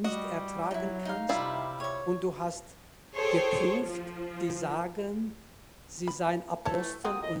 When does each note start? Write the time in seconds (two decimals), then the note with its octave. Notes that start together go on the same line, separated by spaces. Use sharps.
0.04 G3 F#4 D#5
0.71 F#3 D#4 E4
1.05 D#4 F5
1.29 C3 G3 E4 F4
1.80 C#5 C#6
3.16 G#4 A4 C5 C#5 G5 C6
3.82 F3
6.08 B5
6.65 E3 A3 A4 C#5 A5
7.04 F#3 A#3 C4 F#5 D#6
7.22 F#2 A2 D#5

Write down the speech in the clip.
nicht ertragen kannst. Und du hast geprüft, die sagen, sie seien Apostel und